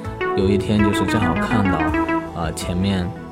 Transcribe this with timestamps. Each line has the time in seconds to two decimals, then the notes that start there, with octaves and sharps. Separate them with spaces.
0.21 F#4
0.79 E4
0.93 E4
1.08 D#4
1.22 B3
1.36 G#3
1.51 B3
1.65 C#4
1.80 D#4
1.94 E4
2.08 E4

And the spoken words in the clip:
有一天，就是正好看到，啊，前面